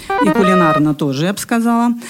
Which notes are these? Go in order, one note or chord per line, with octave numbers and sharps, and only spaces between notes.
G4
B4
D#4
A#3
D#5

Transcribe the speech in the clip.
и кулинарно тоже, я бы сказала.